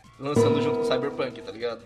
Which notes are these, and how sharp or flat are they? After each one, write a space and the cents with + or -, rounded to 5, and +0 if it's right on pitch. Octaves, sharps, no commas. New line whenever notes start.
B3 +25 E4 -25 A#4 +0